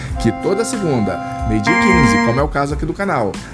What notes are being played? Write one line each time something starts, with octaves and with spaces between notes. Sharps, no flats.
C4 F5
A#3 C6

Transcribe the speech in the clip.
que toda segunda, meio-dia 15, como é o caso aqui do canal,